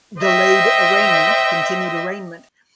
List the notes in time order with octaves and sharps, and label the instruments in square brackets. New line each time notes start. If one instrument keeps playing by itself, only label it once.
[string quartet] C5 D#5 E5 G5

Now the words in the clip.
delayed arraignment, continued arraignment.